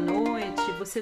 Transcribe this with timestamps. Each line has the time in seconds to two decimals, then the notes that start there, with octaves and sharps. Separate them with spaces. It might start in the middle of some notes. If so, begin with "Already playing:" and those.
Already playing: G3 D4
0.08 A#3
0.26 F4
0.42 G3
0.58 A#4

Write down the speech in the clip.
noite, você